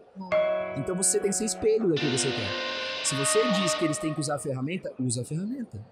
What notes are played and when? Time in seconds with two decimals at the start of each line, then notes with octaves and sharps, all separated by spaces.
0.32 F#3 E4 D#5 C#6
1.97 B3 D4 D#4 F4
2.48 C5
3.10 D#5 C#6